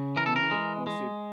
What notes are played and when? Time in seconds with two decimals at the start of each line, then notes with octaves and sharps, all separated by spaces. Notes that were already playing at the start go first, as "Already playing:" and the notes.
Already playing: C#3
0.16 E3 A#4
0.26 A4
0.36 A#4
0.51 G#3
0.87 G#3